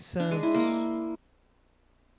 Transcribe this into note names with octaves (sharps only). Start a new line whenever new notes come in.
D4
G#3
E4
A#3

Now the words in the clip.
santos,